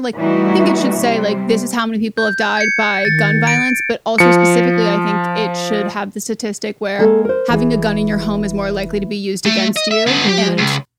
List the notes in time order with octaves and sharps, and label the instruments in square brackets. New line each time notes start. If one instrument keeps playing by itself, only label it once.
[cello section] E3 G3 A3 D#4 E4 F#4
C3 G3 C4
[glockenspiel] G6
G#6 C#7
[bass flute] D#3 [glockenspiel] A6
[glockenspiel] D7
[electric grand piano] F3 C#7
[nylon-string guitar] G#3 A#3 A4
A#4 C5
[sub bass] F1 [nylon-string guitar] E3 G#4
[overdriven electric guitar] A3
D#5
E5
D3 B3
G4
C#2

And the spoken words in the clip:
like think it should say like this is how many people have died by gun violence, but also specifically I think it should have the statistic where having a gun in your home is more likely to be used against you Mhm. and